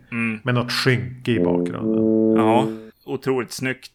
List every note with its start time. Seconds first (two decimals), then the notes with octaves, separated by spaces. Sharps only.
1.36 F2
1.81 A2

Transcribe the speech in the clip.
Mm. Med något skynke i bakgrunden. Ja, otroligt snyggt.